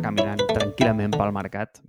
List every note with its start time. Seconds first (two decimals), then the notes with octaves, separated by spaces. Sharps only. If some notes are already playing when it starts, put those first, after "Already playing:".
Already playing: E2
0.18 E4 C#5
0.39 B4
0.49 A3
0.60 D5
0.81 E4 G5
1.13 D3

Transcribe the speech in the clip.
caminant tranquil·lament pel mercat.